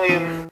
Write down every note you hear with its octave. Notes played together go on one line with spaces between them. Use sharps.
E3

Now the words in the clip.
Million,